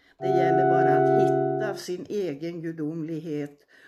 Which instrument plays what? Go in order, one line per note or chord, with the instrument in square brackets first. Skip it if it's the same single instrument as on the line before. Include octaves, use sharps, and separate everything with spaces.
[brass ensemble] C#3 F4 G4 E5 F#5